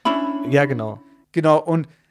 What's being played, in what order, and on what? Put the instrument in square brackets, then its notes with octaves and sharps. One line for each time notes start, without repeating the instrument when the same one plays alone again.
[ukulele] C#4 D4 E4 B5